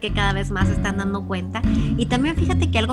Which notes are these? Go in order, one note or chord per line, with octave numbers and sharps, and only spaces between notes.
F#1
F#2
A3 C#4
D3
F#3
F2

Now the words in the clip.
que cada vez más se están dando cuenta. Y también fíjate que algo